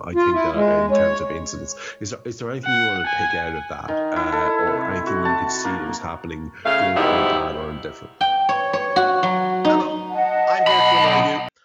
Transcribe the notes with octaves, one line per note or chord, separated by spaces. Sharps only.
F4
E4
G#3
C#5
F#5
G#5
D#3
E4
A4
C3
F#4
A5
A#3
C#3 A3 F5
G#2 B2 F3 G3 E4
G5
C#5
C#5
F#4
F#3
D#4
D#5 F#5 A5
B1 B5